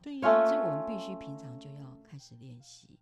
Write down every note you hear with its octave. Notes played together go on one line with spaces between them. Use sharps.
A3 C#4 F4 C#5